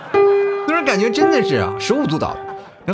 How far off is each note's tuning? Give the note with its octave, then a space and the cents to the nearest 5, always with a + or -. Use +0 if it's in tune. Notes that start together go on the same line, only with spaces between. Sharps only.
G4 +35
G4 -10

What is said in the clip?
那种感觉真的是啊，手舞足蹈的。那。